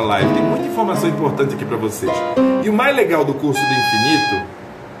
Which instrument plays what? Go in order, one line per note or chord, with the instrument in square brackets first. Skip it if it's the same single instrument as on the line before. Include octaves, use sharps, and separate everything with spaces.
[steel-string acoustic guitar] D3 G#3 A3 B3 D#4 E4
F4
D3 G#3
F4 A#4 B4 D#5 F5
G3 C4 C5 C#5
[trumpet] G#5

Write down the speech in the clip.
live. Tem muita informação importante aqui para vocês. E o mais legal do curso do infinito,